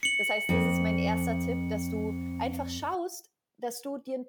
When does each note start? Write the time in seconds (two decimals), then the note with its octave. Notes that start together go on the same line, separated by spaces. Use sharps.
0.03 C#7 F#7
0.49 F2